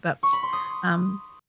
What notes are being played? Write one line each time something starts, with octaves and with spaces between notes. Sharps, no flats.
C#6
B5
C6
D#6